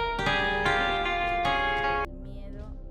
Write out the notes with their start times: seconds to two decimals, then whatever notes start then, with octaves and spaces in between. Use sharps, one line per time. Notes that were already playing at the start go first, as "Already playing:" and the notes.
Already playing: A#4
0.19 G4
0.26 G3 G#4
0.65 F4 G4
1.06 F4
1.45 C#4 G#4
1.84 C#4